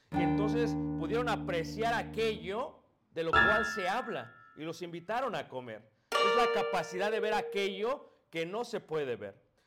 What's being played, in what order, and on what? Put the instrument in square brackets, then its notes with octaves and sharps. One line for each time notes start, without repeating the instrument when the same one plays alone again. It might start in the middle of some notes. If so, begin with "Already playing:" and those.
[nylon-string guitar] D#2 D4 G5
[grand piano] E6 F6 G#6 A6
[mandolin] A#4 D5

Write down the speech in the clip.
y entonces pudieron apreciar aquello de lo cual se habla, y los invitaron a comer. Es la capacidad de ver aquello que no se puede ver.